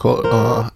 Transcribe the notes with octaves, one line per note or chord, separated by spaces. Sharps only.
G3
A#2 A#4 C5
G3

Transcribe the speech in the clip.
uh